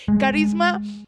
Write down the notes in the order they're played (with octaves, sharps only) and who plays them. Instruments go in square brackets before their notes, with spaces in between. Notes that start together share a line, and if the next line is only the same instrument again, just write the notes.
[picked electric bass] G#3